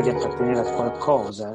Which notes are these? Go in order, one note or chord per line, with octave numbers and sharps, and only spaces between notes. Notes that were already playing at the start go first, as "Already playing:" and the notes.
Already playing: D#2 D3 F#4 A#4
G#4 B4
F#4 A#4
D#5 F#5